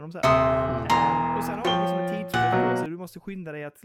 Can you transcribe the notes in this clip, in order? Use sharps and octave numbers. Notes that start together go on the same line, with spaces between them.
D#1 C3 E5 C6 D#6 C#7
E1 E2 A#5 C6
F3 C#5 G5 G7
A#2 F#5
B2 F#3 A#3